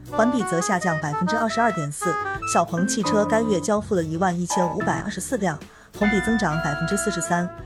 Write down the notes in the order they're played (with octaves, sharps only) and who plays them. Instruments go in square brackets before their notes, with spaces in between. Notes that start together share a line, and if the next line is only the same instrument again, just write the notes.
[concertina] D4
F#4
G#4
D#5
A4
D#4
E5
G#4
G4
E6
[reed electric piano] A3 C4 G6
F#2 E3 D4 C5 B5 D#6
C#2 F#2
D5 D#5 G#5 A5 B5
B2 E3 E4 E6 A6
[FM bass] A#1 [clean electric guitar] B3 F5 F#5 [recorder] A6
[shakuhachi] E4 [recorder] F6